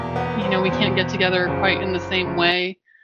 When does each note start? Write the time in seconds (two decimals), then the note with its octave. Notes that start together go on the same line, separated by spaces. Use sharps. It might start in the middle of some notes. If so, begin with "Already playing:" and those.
Already playing: E2 B2 A#3
0.16 B3
0.41 C4
0.68 E2 B2
1.46 F#1 F#2 C#3 F3
2.23 F#2 C#3 F3 A3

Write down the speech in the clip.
you know we can't get together quite in the same way